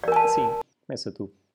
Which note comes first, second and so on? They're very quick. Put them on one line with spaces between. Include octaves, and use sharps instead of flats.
D5 A#4 G#5 A5